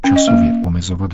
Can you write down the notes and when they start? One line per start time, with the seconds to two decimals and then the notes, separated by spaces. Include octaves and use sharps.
0.04 C#4
0.16 D#5
0.28 A#3